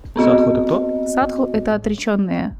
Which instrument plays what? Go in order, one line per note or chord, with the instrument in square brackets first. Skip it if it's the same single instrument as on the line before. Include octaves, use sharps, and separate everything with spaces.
[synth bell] B3 C4 F#4 D#5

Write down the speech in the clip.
Садху это кто? Садху это отреченные.